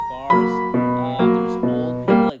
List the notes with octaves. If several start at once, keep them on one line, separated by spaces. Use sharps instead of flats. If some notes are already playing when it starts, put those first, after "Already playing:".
Already playing: A#5
F#3 A#3 B5
B2
F#3 A#3
B2
G3 A#3